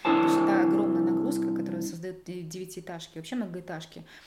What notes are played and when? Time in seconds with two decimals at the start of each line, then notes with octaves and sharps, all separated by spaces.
0.05 C2 D4 E4 A#4 C5 A5